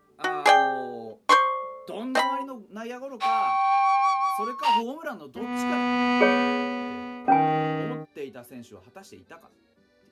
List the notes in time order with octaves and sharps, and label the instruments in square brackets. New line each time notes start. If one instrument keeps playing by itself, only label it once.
[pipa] F#4
G#4 D5 G5
C5 D5 C6 C#6
C4 D#5 B5
[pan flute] G5 [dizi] C#6
[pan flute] A#5
[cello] B3
[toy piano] G#4 C#5
[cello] D#3 [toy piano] C#4 B4 G#5